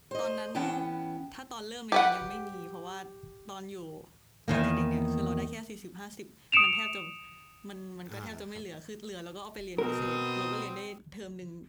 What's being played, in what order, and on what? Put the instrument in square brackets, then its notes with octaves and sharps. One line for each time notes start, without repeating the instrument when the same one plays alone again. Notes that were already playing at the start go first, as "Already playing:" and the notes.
[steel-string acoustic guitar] C5 D#5
E3 B3 C#4 F#5 G5 A5
[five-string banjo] G4 B4 F#5
[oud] E2 D#3 A#3
[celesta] D#6 C#7 D7 E7 F7
[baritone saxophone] B2 [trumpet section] C4 D#6 [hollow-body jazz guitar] A#4